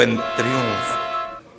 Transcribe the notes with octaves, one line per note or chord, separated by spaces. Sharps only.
F4 C#5 E5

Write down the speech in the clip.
en triunfo.